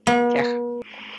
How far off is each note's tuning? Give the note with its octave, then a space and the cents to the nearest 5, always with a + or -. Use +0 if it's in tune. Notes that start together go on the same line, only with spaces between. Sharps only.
B3 -45